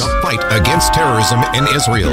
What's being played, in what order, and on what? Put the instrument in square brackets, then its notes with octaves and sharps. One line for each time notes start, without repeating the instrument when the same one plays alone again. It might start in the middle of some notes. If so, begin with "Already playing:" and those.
[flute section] C#5 D6 E6
F4 C5
D#4 F#4 A5 C6
C5 D#5 E6 F6
F5 F#5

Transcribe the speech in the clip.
The fight against terrorism in Israel.